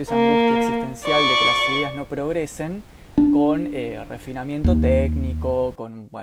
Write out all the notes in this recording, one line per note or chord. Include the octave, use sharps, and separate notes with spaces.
A#3
D5 C#6
D4
D#2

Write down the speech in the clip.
esa angustia existencial de que las ideas no progresen con eh, refinamiento técnico, con